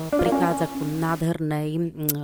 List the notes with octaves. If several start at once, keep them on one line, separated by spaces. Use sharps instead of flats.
D4
F4
A#3
C#4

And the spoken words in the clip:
prichádza ku nádhernej, e,